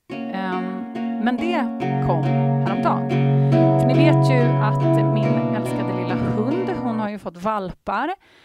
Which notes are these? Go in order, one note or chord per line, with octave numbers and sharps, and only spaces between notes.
A#3 C#4 F#4
A#3 C#4 F#4
A#3 C#4 F#4
A#3 C#4 F#4
C#3 F#3 A#3
C#3 F#3 A#3
C#3 F#3 A#3
C#3 F#3 A#3
C#3 F#3 B3 E4
C#3 F#3 B3 E4
C#3 F#3 B3 E4
C#3 F#3 B3 E4
B2 A#3 D4 A#4
B2 A#3 D4 A#4
B2 A#3 D4 A#4
B2 A#3 D4 A#4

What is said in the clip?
Um, men det kom häromdagen. För ni vet ju att min älskade lilla hund, hon har ju fått valpar